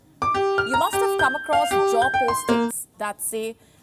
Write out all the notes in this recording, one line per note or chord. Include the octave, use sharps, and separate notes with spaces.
D6
G4
F6
A#5
G4
G6
F5
G4
G6
G5
C6
A#3